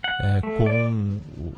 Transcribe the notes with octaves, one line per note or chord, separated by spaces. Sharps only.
F#5
A3
D5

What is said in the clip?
é, com